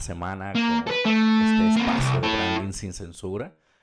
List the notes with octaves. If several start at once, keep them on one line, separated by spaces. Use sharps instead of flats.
A#3
A4 B4
A3
A#3 C4
C2
E4 A4